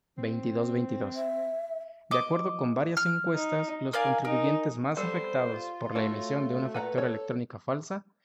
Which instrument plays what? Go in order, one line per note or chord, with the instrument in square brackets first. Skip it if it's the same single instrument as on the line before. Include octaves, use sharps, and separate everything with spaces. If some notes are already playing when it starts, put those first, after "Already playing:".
[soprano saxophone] C4
[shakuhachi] E5
[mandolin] D#5 D6
F6
[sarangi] D#4
[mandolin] A#4 D5 F5 [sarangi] G#5
[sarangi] D#4 [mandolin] A#4
[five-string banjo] G3 A4 [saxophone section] B3 C4 C5
[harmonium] F4
[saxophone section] A3 [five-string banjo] F#4 C#5
[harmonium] A#2 [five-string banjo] B4 F#5 A#5
[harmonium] A4 [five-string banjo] C#5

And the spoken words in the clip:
2222. De acuerdo con varias encuestas, los contribuyentes más afectados por la emisión de una factura electrónica falsa